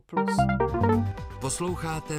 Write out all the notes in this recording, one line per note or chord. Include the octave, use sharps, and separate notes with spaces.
G3 A#4
A#4
C2 F5
F5
A#3 G4
F4
G2 A#4
A4